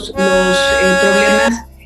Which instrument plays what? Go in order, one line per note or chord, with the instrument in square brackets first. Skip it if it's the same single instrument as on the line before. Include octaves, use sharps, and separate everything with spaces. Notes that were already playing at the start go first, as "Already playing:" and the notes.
[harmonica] C#4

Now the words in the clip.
los, eh, problemas